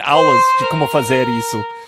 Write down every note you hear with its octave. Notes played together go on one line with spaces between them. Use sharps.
C5
A#4